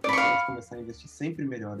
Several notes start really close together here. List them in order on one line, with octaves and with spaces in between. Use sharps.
D5 B5 C#6 F5